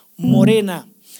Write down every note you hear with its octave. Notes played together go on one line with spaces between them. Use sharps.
C#3 G3 A3 B3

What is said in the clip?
morena,